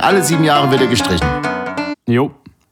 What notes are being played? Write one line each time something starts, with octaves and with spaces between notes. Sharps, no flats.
G#2 B3
G#2 C#4
G#2 F4
C#4
F2 D4
F2 C#4
D3 B3
F#2 B3
F#2
D4